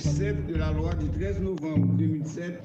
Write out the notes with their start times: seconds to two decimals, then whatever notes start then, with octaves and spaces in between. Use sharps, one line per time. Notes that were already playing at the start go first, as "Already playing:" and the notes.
0.04 E1 D3 D4
0.55 F#1 D#2
1.76 A2 F3